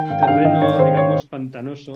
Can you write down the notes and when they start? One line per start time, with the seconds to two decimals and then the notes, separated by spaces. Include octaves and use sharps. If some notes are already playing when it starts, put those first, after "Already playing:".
Already playing: D#3 G5
0.10 G#1 F5
0.23 G5
0.27 G2 F5
0.44 G#1 D#5
0.62 D#3 C#5
0.79 G#1 C5
0.97 C#5